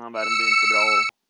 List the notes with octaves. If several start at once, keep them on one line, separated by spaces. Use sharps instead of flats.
E6 C#7